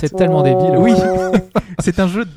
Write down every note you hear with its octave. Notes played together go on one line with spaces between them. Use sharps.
F#3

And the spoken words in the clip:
C'est tellement débile. Oui, c'est un jeu.